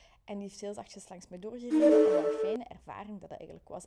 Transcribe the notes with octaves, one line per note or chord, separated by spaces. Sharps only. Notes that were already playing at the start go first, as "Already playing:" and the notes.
D#4
D5
A4